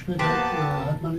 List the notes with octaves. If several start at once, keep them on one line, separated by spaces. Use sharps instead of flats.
A#3 B3 F#4 G4 C5 A5 D6